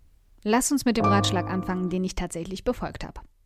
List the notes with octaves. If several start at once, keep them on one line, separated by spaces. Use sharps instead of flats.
G#1 D6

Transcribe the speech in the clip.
Lass uns mit dem Ratschlag anfangen, den ich tatsächlich befolgt habe.